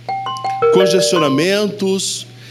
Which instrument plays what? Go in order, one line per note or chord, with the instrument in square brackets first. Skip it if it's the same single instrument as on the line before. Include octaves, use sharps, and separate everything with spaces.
[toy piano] G5
C6
G5
A#4
D5
D5
C6